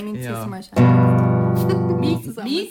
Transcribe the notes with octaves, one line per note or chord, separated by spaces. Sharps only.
G2 B2 F3